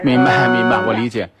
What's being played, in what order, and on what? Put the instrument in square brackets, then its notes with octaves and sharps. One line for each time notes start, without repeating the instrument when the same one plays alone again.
[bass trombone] F#3 [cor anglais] F#5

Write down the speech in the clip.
明白明白，我理解。